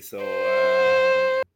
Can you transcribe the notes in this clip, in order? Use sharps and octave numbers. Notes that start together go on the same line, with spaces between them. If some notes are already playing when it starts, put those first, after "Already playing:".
C5